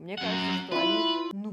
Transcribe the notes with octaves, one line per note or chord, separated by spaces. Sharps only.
F#2 F#5
E4 F4 B4